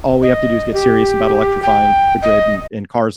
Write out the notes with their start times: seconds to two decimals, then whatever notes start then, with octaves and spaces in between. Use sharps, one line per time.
0.22 D#5
0.74 G4
1.62 G5
2.22 D#5